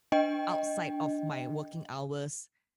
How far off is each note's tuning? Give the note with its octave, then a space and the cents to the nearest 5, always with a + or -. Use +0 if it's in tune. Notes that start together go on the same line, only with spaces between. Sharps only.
D4 +0 D#5 +0 G5 +0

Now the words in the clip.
outside of my working hours